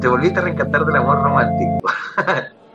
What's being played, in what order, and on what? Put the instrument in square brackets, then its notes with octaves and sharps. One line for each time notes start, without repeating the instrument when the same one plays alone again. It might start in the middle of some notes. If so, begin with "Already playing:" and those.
Already playing: [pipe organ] F#2 D3 F3 A3
G5
F5